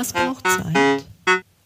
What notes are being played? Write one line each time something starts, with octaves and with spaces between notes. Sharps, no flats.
F3
F#3
C#3
F#3